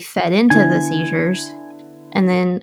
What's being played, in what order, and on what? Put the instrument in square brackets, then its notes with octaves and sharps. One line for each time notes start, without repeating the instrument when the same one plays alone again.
[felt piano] D3 B3 E4 [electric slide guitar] G#5